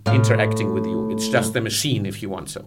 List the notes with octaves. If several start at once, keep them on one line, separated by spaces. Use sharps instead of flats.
A2 F5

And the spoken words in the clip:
interacting with you. It's just the machine, if you want so.